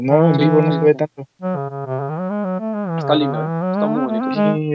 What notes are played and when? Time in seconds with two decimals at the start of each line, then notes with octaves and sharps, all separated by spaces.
0.09 D#3
0.22 E3
0.38 E3
1.42 F#3
1.56 C#3
1.70 C#3
1.86 C3
2.00 C#3
2.09 D#3
2.19 F#3
2.30 G#3
2.44 F#3
2.59 A3
2.74 G#3
2.89 E3
3.03 C#3
3.18 C#3
3.33 D#3
3.48 E3
3.62 F#3
3.77 G#3
3.88 A3
3.97 C4
4.07 A3
4.21 C4
4.36 G#3